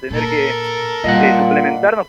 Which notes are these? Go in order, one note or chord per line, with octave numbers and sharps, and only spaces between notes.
A#2 A4 A#4
A#2 G3 D#5 F5 F#5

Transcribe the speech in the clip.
tener que eh, suplementarnos